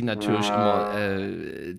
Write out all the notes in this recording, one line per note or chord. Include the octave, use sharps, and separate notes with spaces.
G#2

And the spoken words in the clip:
natürlich immer äh,